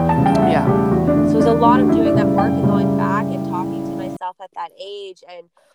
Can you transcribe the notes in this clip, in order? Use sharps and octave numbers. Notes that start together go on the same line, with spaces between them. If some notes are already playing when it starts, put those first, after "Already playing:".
Already playing: E2 G5
A5
C#3 G3
G5
E5
E2 F#5
C#3 G3 G4
E2 F#4
D4
D3 A3
D4
E2 D4
D3 A3
G4
F#4
F#2 E4
D5
C#3 G3
F#2 G5
C#3 G3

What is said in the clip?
Yeah. So it was a lot of doing that work and going back and talking to myself at that age and